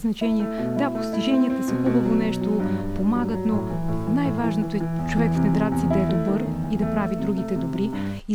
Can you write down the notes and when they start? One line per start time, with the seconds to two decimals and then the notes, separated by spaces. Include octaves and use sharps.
0.21 E4
0.40 A3
0.58 B2
0.76 E4
0.95 A3
1.13 E4
1.31 C4
1.50 C4
1.68 B2
1.86 B2
2.05 F#3
2.23 B2
2.41 F#3
2.60 G2
2.78 G2
2.97 G2
3.15 F#3
3.34 F#3
3.52 A2
3.70 E3
3.88 A2
4.07 E3
4.25 A2
4.43 E3
4.62 E3
4.80 E3
4.99 E2
5.17 E3
5.35 C3
5.54 C3
5.72 E2
5.90 E4
6.09 A3
6.27 D#3
6.46 E2
6.64 E2
6.82 A3
7.00 A3
7.19 C3
7.37 A3
7.56 C3
7.74 C3
7.93 G2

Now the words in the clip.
значение. Да, постиженията са хубаво нещо, помагат, но най-важното е човек в недрата си да е добър и да прави другите добри. И